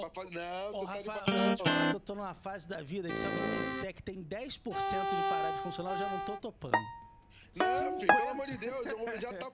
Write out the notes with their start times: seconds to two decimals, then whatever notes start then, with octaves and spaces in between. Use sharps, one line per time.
1.28 G3 A#3
1.66 E3 C4 D4 C5
3.09 A1 C4 G4
4.72 G4
5.87 G4
6.74 A#5
7.60 F#4
8.09 G#5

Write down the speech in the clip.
pra fazer, não, Ô, você tá Rafael, de eu vou te falar que eu tô numa fase da vida que se alguém me disser que tem 10% de parar de funcionar, eu já não tô topando. Não, filho, 50. pelo amor de Deus, já tá